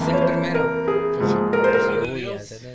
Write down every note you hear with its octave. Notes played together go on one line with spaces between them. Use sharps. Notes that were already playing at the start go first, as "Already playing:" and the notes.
Already playing: F2 E3 A#3
C#5
C5
A#4
G#4
G#2 F3 A#3
A#4
C5
A#4